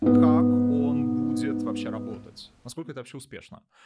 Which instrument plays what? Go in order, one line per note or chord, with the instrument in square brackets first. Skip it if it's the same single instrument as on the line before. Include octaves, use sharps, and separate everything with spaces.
[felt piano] G#2 B3